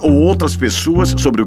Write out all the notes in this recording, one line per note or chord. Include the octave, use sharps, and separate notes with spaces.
F2
B1 B2 F3 C4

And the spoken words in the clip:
ou outras pessoas sobre o